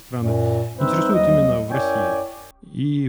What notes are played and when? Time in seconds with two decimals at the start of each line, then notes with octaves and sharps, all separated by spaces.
0.16 F#2 A#2
0.76 G3 C4 D#4 B4 C5 E5
1.13 D#2 F#3 G3 D#5
1.70 F#2 E4 C#5 D5 G5 G#5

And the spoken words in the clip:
страны. Интересует именно в России. И